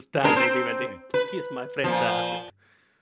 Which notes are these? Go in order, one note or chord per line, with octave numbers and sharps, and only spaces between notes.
G#3 D4 A#4
C4 C5
B4
A#2 F3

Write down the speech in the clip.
standing, ei, Vivendi. Ei. Kiss my French ass, vittu.